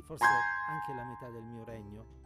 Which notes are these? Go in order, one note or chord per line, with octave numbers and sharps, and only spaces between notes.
G#5 A#5 C6 G6 G#6